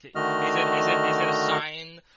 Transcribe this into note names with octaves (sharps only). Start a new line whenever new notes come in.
D3 D#3 A3 F#4 D#5 F6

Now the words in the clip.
is it is it is it a sign